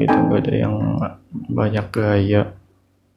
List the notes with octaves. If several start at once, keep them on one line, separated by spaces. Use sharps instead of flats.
C4 D#4 A4 G5 G#5